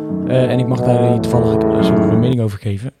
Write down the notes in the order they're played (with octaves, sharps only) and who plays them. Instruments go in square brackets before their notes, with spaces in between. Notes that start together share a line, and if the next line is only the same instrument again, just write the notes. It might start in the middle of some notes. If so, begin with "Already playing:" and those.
Already playing: [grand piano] D#3 A3
F#2
[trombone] B2 [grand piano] D#4
[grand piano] A3
A3
[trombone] B2 [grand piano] F#3
[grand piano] A3
A3
[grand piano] E2 [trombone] A2
[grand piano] E2
C#3
G#3
F#2
D#3
E3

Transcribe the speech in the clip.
eh, en ik mag daar hier toevallig eh, soms mijn mening over geven...